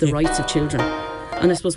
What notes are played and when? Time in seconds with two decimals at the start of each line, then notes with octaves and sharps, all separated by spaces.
0.24 G3 D#4 F#4 B4
0.78 C4 D#4 F4 A#4
1.32 F#3 F5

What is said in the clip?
the rights of children. And I suppose